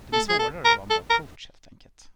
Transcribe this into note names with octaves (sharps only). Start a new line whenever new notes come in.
A4
G#4
A4
A#4
A4
A#4